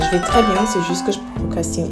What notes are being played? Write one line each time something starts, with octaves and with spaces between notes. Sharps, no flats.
F#4 G5
F#5
E5
D5
F#5
B4 F#5